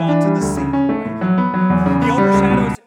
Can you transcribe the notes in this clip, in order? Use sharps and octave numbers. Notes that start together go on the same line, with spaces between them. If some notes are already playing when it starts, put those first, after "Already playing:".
Already playing: E3
D4
G3
D2
C#3
C#4
A3
A2
F#3
B3
F#3
E2
C#3
B3
G3
C#2
B2